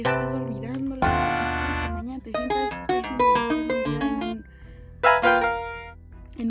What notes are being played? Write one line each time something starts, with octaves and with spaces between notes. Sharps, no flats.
C3 B4 G5 A5
D#2 B2 A3 B3 D4 F4 F#5 G5
D#5
G#4
F2
F#4
G#2
B4
A#3
D#4
C5
D3
C#4
F4
B4 E5 F5 G#5 A#5 B5
A#3 F4 B4 F5 G5
A#4 F5